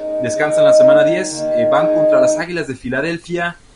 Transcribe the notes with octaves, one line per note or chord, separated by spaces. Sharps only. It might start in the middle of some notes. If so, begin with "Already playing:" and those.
Already playing: G#3 A#3 C#4 D#4 A#4
G#3 D#4 A#4
D#3 G3 A#3
D#3 G3 A#3
G#3 D#4 G#4
G#3 D#4 G#4